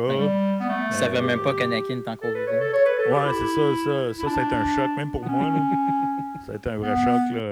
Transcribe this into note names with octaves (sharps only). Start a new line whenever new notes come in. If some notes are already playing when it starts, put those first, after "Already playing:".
G3
B3
A3
G4
A4
B4
C#5
A4
C#5
B4
A4
G4
E4
E4
D4
B3
C#4
B3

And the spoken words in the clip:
Ben, Ils savaient Euh, même pas qu'Anakin est encore vivant. Ouais, c'est ça, ça, ça, ça a été un choc, même pour moi. Là. ça a été un vrai choc